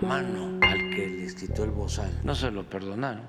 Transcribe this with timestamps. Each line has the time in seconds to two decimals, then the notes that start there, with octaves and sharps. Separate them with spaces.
0.02 F#3
0.62 C7 F7
1.49 D#1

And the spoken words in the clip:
mano al que les quitó el bozal. No se lo perdonaron.